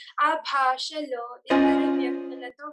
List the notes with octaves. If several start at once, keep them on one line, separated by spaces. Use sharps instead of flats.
C#4 F4 C5 D5 D#5